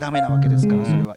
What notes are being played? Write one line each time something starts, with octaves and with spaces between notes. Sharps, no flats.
F5
C#3
C3
G#3
D#3